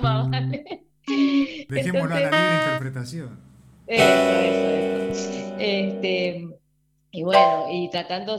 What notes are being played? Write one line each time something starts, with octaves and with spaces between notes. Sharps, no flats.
C3
C#4
D#4
F#2 G3 B3 F#4 E5
B4 D5 E5 G5 C6